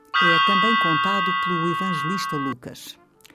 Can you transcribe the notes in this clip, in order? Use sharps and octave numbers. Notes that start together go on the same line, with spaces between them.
C#6 D#6 F6 G6 B6 F7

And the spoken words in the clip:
é também contado pelo evangelista Lucas.